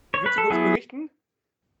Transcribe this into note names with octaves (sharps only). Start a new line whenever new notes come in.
C#5
B4
A4
F#3 B3 E4 G#4